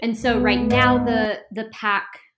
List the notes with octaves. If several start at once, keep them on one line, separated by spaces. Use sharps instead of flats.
C#2 B3
G#2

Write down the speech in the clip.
And so right now the the PAC